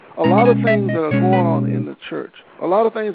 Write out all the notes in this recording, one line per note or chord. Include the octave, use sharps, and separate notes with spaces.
B2 G#3 C#4 A#5
F#5
G#5
E5
D#5
B2 G#3 C#4 C#5
B4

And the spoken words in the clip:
A lot of things that are going on in the church, a lot of things